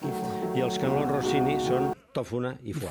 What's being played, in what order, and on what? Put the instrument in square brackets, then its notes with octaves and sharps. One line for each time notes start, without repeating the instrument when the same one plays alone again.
[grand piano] D#3 F#3 A3
D#3 F#3 A3
C#2 B2 G#3 D#4 F#4
C#2 B2 G#3 D#4 F#4
D#3 A3 D#4 F#4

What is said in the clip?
I foie. I els canelons Rossini són tòfona i foie.